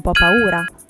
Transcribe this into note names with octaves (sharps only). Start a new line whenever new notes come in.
F6 G#6 D#7 F#7